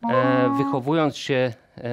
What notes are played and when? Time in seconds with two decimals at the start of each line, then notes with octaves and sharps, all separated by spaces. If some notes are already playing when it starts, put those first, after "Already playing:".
0.03 A#3
0.13 C5
0.22 C#4